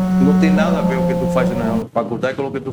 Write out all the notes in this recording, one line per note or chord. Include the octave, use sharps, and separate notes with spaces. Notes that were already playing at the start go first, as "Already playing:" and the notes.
Already playing: F#3
G#3
F#3
F3
F#3
F#3
A3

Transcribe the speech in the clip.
não tem nada a ver o que tu faz na faculdade com o que tu